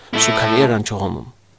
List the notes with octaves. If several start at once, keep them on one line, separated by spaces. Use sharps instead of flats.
A3 E4